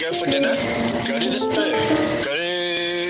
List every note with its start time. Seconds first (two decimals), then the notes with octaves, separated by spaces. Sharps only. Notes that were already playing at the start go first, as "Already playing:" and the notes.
0.11 F4
0.27 C#4
0.43 A#3
0.60 A#3
0.75 A#3
0.92 A#3
1.08 A#3
1.25 C4
1.41 A4
1.56 D#4
1.73 A4
1.90 D#4